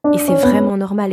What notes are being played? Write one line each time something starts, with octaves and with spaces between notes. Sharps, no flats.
D4
C#4
B3
C#4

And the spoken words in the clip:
Et c'est vraiment normal.